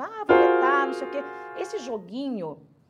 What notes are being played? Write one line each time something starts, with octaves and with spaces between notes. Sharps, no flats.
F4 F#4 G#4 A#4 C5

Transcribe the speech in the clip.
Ah, vou vetar, não sei o quê. Esse joguinho